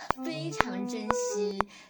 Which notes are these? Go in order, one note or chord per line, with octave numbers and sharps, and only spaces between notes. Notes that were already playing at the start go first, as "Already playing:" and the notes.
C4
D3
A4
B3
B4
G#4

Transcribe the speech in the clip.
非常珍惜，